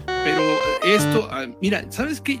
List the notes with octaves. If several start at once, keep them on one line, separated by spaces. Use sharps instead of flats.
F#4
C5
C5
D#5
D3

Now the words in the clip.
Pero esto, ah, mira, ¿sabes qué?